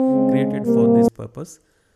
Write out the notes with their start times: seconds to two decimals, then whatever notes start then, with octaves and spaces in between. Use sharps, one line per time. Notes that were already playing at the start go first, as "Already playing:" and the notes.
Already playing: C4
0.10 C#3 G#3
0.64 C3 G3 A#3